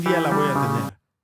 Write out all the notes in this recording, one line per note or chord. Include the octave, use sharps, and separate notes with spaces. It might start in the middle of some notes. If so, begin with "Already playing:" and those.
E3 G4
G3
C#3